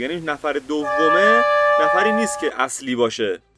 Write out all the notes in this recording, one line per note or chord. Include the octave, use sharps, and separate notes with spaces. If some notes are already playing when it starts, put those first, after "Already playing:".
D5 G#5